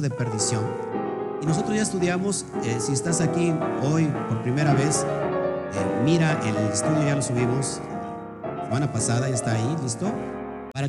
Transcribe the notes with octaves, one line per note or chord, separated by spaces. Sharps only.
B4
A#4
A4
G#4
A2 F#3 B3 G4
A4
A#4
A4
C3 E3 G#3 C4 G4
F#4
G#4
G4
D#2 D3 G3 C4 F#4
D2 C#3 F#3
F#2 D#3 G#3 G4
A4
G#4
B2 G3 B3 D4 G4
F#4
E4
F4
E4
A2 F#3 A#3 D4 E4
A#2 F3 A3
E4
D2 D3 F3 G#3 F4
G4
C#5
D#5
E2 C#3 F#3 D5
C#5
D5
F#2 D#3 G3 B3 D4
A2 E3 G3 B3 E5
D#5
E2 C#3 F3 A3 D4 D#5
E5
D#5
D2 C#3 E3 G3 A#3
G#2 F3 A#3
D2 C#3 F3 A3 E5
F5
E5
B2 G#3 C#4
D5
D#5
E5
F5
A2 F3 A#3 C#4 F#5
C#2 B2 G#3 C4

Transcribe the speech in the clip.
de perdición. Y nosotros ya estudiamos, eh, si estás aquí hoy por primera vez, eh, mira, el estudio ya lo subimos semana pasada, ya está ahí, listo, para